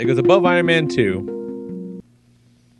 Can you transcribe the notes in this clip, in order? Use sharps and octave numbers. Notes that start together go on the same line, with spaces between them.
F4
F4
C4
C4
C4
G#3
A#4
C4
F#3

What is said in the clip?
It goes above Iron Man two,